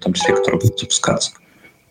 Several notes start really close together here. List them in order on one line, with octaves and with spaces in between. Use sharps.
G#5 B4 G4 A4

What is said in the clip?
том числе, которые будут запускаться.